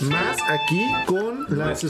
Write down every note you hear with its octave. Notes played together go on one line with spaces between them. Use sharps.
A4
A5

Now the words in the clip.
Más aquí con la Nuestro.